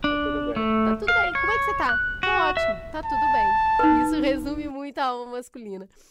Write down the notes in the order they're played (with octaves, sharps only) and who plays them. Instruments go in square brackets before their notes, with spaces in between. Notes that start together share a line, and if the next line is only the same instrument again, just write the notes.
[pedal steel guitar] D4
A3
F5
C#5
F#6
F#4
E5
[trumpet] A5
[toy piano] D#4 B4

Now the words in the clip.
Tá tudo bem. Tá tudo bem. Como é que você tá? Tô ótimo, tá tudo bem. Isso resume muito a alma masculina